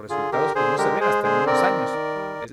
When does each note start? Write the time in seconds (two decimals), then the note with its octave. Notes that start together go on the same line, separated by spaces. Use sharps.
0.09 D3 F4 G#4
0.32 D3 G4 A#4
0.55 D3 G#4 C5
0.78 G#3 G4 A#4
1.01 G#3 G#4 C5
1.24 D3 G#4 C5
1.47 C4 A#4 D5
1.69 D#3
1.92 D#3
2.15 G3